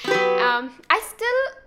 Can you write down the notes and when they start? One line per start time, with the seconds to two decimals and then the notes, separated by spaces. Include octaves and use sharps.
0.04 B3
0.08 G4
0.11 B4
0.14 F#3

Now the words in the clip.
Um, I still